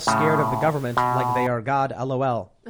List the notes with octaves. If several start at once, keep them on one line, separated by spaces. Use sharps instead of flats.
A2 C#3
B2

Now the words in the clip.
scared of the government like they are God, lol.